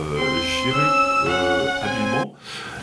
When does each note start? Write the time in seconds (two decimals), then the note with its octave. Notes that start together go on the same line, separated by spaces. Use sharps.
0.17 C4 C6
0.73 C#4 E6
1.29 C#4 F#5
1.85 C4 G#5